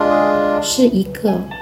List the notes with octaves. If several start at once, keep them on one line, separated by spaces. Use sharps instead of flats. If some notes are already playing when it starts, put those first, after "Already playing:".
Already playing: G#3 D4 F4
G#4